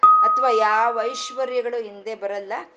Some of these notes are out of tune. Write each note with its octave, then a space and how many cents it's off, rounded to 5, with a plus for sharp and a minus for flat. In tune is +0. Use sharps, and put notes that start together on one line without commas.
D#6 +15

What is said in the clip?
ಅಥವಾ ಯಾವ ಐಶ್ವರ್ಯಗಳು ಹಿಂದೆ ಬರಲ್ಲ,